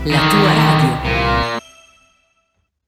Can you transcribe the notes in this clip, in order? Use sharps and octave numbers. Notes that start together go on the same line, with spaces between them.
D3 D#3
A#2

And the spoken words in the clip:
La tua radio.